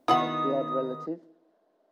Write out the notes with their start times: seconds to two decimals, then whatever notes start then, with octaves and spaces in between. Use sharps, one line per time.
0.08 D#3 B3 D#4 E4 F#4 F#5 D#6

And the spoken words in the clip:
a blood relative